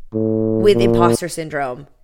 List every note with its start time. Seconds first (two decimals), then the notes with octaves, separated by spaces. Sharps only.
0.14 A2
0.73 A#2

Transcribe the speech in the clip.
with imposter syndrome.